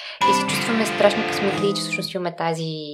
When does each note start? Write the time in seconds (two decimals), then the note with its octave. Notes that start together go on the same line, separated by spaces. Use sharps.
0.22 C3 G3 C4 D4 B5
0.49 D3 F3
1.49 G#2 E3 G#4